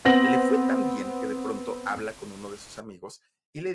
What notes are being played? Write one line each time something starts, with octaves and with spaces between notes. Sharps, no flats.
B3 C4 A#6 F#7